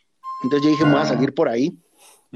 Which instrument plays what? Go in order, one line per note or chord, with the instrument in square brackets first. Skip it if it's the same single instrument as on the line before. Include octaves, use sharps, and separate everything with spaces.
[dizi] C6
[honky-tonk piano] D2 D4 C7 [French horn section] A3 C4 D#4 [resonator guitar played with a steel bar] B4 F5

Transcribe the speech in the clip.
Entonces yo dije, me voy a salir por ahí.